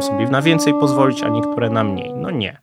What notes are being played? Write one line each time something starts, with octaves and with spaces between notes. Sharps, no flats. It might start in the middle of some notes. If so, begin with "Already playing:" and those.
Already playing: C#4
D4
D4
C#4
B3